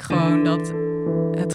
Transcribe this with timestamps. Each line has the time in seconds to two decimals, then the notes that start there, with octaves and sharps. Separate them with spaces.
0.10 D3 E3
0.41 A4
0.73 A4
1.06 E3